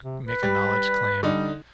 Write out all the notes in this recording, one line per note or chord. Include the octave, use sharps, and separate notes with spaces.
C3
B4
G3
D3 G3 D#4